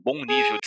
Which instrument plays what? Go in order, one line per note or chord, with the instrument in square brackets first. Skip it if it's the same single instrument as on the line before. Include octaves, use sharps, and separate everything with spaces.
[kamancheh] G#4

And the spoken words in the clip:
bom nível de